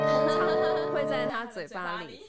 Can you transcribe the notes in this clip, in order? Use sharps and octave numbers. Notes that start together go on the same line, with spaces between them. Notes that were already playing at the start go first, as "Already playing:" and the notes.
Already playing: D3 A3 D#5